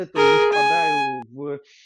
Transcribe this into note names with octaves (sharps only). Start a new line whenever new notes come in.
G#4 A#4
G#5